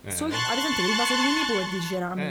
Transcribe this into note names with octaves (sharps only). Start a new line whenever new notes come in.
A5 C6 C#6 F#6 A6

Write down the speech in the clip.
Eh. Sol- hai presente che il vaso di Winnie Pooh è di ceramica?